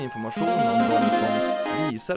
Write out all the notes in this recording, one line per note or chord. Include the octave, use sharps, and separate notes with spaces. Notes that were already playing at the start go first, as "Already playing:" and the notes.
Already playing: G#5
G#3 F5
A#3
A#3
A#3
G#3 C4
A#3 D#4
G#3 C4
C4 F4
D#5
D#4 G#4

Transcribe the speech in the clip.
information om de som visar